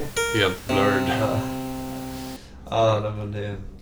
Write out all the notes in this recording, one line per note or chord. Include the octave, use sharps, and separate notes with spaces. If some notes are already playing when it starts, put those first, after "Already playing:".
A#4
C3